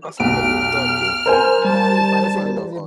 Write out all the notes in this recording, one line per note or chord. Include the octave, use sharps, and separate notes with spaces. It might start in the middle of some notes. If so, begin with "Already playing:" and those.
F1 B1 F6 D7
A#4 C5 G#5
G3 A5